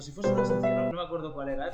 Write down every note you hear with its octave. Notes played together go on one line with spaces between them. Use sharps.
B2 G3 B3 C5
B4
B4
E5